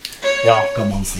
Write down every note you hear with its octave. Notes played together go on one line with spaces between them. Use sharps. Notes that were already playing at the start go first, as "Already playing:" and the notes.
C#5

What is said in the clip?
Ja, kan man si.